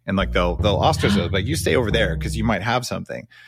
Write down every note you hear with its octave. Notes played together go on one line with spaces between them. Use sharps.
A#1
E2 G2 C#3 E3
C2 D#3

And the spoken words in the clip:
And like they'll they'll ostracize ah. like you stay over there because you might have something.